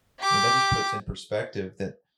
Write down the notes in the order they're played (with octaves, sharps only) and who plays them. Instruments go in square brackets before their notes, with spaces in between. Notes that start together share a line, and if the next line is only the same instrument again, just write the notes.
[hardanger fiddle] G4 D6